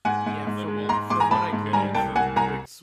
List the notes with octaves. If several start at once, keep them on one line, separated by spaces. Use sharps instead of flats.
G#2 F#5 G#5
G#2
G#2
G#3
G#2 A#5 C6
G#2 C6 D6
G#5 A#5
G#2 A5 B5
G#2
G3 G#5 A#5
C2 G5 A5
C2 F#5 G#5
C2 G#5 A#5